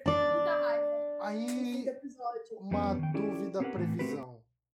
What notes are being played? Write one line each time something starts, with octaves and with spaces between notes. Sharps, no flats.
D4 D5
F2 G3 B3 C#4 D4
D#3 G5
C#4 E4 G4 A4 D5
C4 C#4 G4 A#4 B4 F#5
A2 E3
A3 C4 F#4 G4 A#4 B4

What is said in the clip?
Fiquei com muita raiva Aí, uma dúvida previsão.